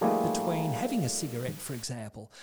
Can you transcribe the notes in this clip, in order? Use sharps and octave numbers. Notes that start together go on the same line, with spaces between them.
F3 G3 A3 A#3 D#4 G#4